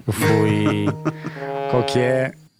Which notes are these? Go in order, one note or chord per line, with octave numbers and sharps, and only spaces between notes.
D#3
C#3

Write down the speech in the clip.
Eu fui. qual que é?